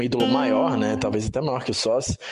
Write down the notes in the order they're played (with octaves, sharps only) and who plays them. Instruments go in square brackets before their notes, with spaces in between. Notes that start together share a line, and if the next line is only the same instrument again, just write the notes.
[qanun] C4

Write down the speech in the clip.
ídolo maior, né? Talvez até maior que o Sócio,